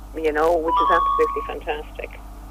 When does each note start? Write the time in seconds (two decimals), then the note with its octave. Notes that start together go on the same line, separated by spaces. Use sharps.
0.68 B5
0.77 D6
0.85 C#6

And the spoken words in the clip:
you know, which is absolutely fantastic.